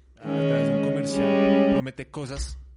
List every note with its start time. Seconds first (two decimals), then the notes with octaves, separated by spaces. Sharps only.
0.23 D#3 G#3 C#4
1.09 G3 G#3 C#4